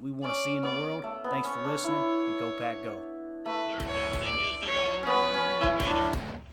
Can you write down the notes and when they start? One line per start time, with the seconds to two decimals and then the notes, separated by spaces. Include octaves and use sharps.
0.23 C#4 D5
0.63 B3 D5
1.04 A3
1.24 B3
1.44 C#4 C#5
1.65 D4
1.84 E4
3.46 A3 B4
3.86 C#5
4.26 D5
4.66 C#5
5.03 B3 C#4 B4
5.34 C#4
5.61 E4
5.87 D4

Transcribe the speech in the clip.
we want to see in the world. Thanks for listening, and go Pack Go. Third down, inches to go. DeVader,